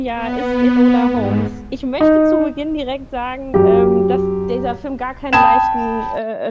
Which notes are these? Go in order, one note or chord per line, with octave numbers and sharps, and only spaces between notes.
B3
G#2
D#4
F#2 G4
G5 A5 B5 D#6 G#6 E7